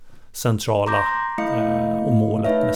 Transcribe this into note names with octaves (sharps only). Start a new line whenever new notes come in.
A#5 C6 D6 G6 A#6
A3 E4 D#5 F5 C#7
D#4 B4 C#5 E5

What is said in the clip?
centrala eh, och målet med